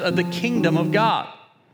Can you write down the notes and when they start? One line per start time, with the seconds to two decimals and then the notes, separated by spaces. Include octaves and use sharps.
0.11 F3
0.55 D#3 F#3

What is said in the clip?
of the kingdom of God.